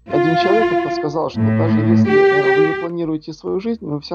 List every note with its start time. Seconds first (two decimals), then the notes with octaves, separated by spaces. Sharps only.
0.11 F4
1.38 A2
2.09 G4